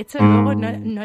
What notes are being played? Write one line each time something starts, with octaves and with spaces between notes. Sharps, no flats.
G#2